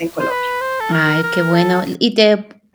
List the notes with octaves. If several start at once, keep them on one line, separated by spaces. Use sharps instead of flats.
C5
B4
C5
A4
A#4
A#4
A4